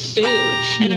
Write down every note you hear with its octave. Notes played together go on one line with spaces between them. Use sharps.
G4 A#5